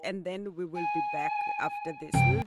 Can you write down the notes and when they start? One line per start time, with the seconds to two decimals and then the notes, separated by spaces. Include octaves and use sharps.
0.75 G#5
2.14 F#2 C3 G5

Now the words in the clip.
and then we will be back after this. We'll